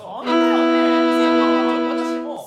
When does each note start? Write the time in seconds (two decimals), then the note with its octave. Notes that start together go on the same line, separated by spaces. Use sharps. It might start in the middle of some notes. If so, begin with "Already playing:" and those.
0.23 B3 E4